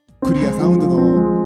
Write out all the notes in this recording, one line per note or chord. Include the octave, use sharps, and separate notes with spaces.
C4
G#3
F3
F3
C4
G#3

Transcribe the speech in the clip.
クリアサウンドの、